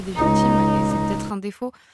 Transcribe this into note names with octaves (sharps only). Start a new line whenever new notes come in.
C#2 D#4